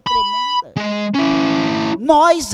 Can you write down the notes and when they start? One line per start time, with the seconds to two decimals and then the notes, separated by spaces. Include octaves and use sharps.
0.07 B5
0.76 G#3
1.14 C#4 E4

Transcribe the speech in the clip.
tremenda. Nós